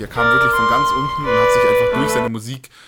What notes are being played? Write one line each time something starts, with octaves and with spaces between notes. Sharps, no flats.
A#4 D5
C6
B4 D5
A3 B4